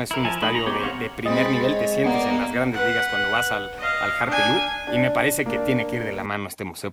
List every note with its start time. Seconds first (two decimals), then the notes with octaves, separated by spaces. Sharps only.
0.11 E4 A#4
0.25 F3 G#5 A5
0.42 A3 D#4 D#5 B5
0.55 A#5
0.66 G#3 B3 G4 C#5
0.80 C4 C#4 C#5 F5 F#5
1.26 G#3 C4 D#5 B5 A6
1.63 C#5
2.05 A#3 B3 D5
2.73 B4 F#5
3.78 D#5 F5
4.27 D4 G#5
4.87 D4
5.46 A#3 D4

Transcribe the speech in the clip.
Es un estadio de, de primer nivel, te sientes en las grandes ligas cuando vas al, al Harpelú y me parece que tiene que ir de la mano este museo